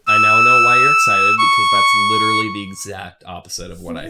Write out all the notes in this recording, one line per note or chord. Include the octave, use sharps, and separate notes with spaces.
E6
C#6